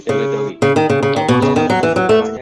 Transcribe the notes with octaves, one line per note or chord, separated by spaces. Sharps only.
C#3
C#3
D#3
C#3
C#3
D#3
B2
C#3
D#3
F#3
E3
F#3
A3